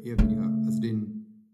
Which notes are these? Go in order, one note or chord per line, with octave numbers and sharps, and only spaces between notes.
C#3 A3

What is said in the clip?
eher weniger. Also den,